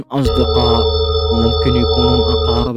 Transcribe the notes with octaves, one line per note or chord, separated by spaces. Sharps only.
F#1 D#2 A4